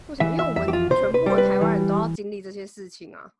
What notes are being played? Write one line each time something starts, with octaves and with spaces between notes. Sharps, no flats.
E3 E5
E5
F2 E5
G4
F4
C3 C5
B4
G3 C5
B4
E3